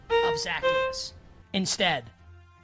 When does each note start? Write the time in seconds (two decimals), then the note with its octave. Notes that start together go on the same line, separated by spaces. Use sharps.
0.10 A#4
0.62 C5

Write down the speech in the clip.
of Zacchaeus. Instead,